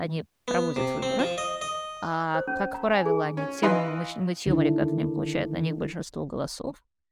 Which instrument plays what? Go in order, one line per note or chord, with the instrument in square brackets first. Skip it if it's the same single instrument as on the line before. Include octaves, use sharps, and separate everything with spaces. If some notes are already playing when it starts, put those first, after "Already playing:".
[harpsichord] B3
C3
C4
F3
D#5
D#5
[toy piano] C5
C#4
A#5
G#5
G#4
[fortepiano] C#4
E3 E4 B4 D#5 F5 C6
[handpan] D3 D#3 D4 E4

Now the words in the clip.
они проводят выборы, а, как правило, они тем мытьем или катанием получают на них большинство голосов.